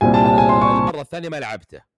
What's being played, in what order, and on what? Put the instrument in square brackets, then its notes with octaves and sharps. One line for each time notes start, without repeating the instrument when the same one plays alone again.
[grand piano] C2 A#2 G3 C4 G#5
A5
A5
G#5
C6
C#6